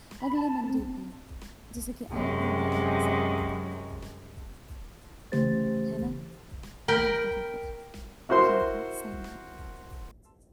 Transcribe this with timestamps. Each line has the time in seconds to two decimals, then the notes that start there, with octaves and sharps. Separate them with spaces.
0.20 B5
0.35 A5
0.64 C4
2.11 F#2 C3 G#3
5.32 C#3 E3 A3 G4 C5 A6
6.88 A#4 G5 B5
8.29 E4 F#4 A#4 C5 C6